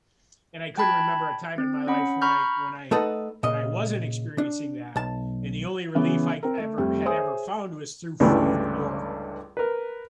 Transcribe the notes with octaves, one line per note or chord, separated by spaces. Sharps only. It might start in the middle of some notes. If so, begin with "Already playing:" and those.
G5 A5 B5 F#6 G#6
C4
C#4 F#5 B5
A#5 B5 C#6 F6 G6
A3 D#4 A4 B4 D#5 F#5
A#2 C#3 D#5
D4
B1 A5
C#3 E3 B3 C#4
C4 A#4
A3
F2 G3 A3
G#4 C5 C#5 E5 G#5 D#6
C#2 G2 D3 E3 G3 A3
A#4 B4